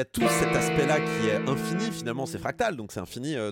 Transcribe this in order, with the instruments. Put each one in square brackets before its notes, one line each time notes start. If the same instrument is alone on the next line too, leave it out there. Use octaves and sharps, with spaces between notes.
[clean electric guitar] E3 [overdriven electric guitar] A3 F#4 [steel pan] F4 D5 [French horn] A#4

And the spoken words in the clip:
a tout cet aspect là qui est infini finalement c'est fractal donc c'est infini euh,